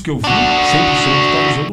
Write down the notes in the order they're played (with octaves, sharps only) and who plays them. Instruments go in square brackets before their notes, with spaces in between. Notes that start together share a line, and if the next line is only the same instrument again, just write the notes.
[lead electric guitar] D4 F#4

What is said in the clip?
que eu vi, 100% estavam usando